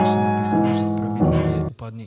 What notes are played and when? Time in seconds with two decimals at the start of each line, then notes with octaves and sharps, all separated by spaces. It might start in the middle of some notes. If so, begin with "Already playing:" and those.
Already playing: G#2 F#3 G#5
0.52 G#2 E3
1.20 E2 D#3 F#3